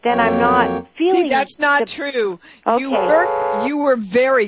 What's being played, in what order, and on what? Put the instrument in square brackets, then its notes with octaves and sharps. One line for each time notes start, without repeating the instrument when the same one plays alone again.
[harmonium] F2 F#3 A#3 C#5 G5
[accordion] G#4 A4 B4 C#5 F5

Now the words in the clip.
then I'm not feeling See, that's not the- true. Okay. You were you were very